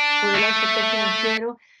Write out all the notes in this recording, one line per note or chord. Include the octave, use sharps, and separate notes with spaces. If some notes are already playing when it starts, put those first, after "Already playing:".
Already playing: D4
A3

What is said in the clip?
por el lado del sector financiero.